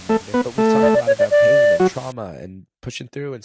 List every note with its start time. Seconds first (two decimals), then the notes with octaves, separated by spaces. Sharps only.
0.09 A3 A4
0.34 B3 B4
0.58 A3 A4
0.82 D5
0.94 D5
1.07 C#5
1.19 D5
1.31 D5
1.80 F#3 F#4